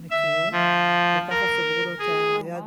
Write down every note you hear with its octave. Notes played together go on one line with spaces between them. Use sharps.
E5
F3
A#4
G#4